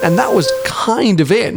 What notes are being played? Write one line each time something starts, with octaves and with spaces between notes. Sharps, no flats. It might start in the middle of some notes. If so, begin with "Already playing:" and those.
Already playing: C5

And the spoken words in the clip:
And that was kind of it.